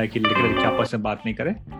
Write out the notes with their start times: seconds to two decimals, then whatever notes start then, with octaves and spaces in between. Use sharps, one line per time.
0.25 D5
0.35 F#2 C5
0.57 C4 D5